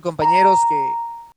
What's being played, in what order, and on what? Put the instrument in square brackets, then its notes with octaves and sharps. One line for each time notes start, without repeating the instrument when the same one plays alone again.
[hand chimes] A#5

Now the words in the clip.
compañeros que,